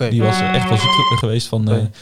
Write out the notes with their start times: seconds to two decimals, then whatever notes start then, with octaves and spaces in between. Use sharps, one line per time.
0.20 F#3
0.80 C6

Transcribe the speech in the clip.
Die was eh, echt wel ziek ge- geweest van,